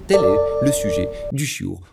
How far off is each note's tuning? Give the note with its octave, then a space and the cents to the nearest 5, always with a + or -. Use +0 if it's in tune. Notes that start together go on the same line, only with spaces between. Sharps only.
A4 +45 D5 +0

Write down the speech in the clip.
Tel est le sujet du chiour.